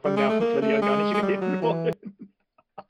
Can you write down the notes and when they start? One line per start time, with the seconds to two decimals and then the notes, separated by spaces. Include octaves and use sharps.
0.05 G3
0.17 G#3
0.29 A3
0.41 A#3
0.62 A3
0.82 G#3
1.14 G#3
1.23 G3
1.41 F#3
1.62 E3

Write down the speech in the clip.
von Nerven verlieren gar nicht reden wollen.